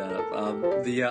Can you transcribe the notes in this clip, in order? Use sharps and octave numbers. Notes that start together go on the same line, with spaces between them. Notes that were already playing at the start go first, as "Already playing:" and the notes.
Already playing: A4
A#4
A4
G4
F3 A4
G3 G4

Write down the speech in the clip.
up. Um, the uh,